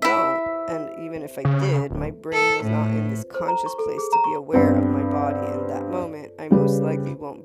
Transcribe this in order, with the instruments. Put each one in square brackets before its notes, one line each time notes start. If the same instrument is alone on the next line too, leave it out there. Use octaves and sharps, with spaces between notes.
[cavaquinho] E4 E5
[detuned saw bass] C#3
D1
[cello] A4
A2
[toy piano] C5
A#5
C#6
A4
G#4
A#5
C#6
[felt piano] G2 B3 C4
C#3 G3 B4